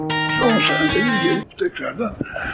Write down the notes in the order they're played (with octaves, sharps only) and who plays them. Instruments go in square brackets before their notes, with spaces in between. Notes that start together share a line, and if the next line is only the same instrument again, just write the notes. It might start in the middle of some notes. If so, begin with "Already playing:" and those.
Already playing: [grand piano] D#3
[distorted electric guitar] A#4
A#4
G4
G#4
G4
C#4
C4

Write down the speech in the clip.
10 senede bir gelip tekrardan